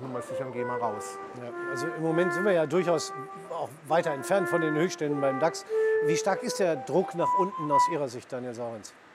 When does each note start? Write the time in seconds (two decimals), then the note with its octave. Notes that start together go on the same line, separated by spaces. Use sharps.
0.10 D5
0.25 D5
0.29 C5
0.55 B4
0.85 G4
1.45 G4
1.48 F4
2.06 F4
2.66 G4
3.87 F4
4.02 E4
4.17 F4
4.32 F4
5.08 A4
5.12 G4
5.68 A4
6.28 B4
6.44 B4
6.59 C5
6.74 G5
6.89 G5
7.19 B5
7.49 C6
7.70 B5